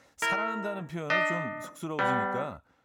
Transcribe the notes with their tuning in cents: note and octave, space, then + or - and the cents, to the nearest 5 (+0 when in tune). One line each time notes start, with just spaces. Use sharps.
E4 +0 A#4 -15
D4 +25 D#5 +15
G3 -5 B3 +30